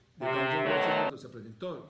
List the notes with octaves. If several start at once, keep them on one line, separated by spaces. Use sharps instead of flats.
C3
B2 D#3 F3 F#3 A3